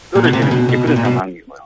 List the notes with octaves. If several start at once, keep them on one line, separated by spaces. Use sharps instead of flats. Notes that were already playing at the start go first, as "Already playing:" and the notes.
A#2
B2
C3
C#3
B2
B2
B2
A#2
B2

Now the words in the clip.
떨어지는 이제 그런 상황이고요.